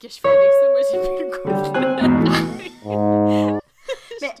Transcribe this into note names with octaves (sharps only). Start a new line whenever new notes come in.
C#5
F#4
D3 G3
C4 C5 G#5 F#6
E2 G#2 B2
B2 E3 A3
G#2